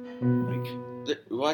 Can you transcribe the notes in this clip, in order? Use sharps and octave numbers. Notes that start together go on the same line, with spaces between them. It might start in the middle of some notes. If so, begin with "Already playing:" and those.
Already playing: B3
B2 B3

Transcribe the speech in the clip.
Like why?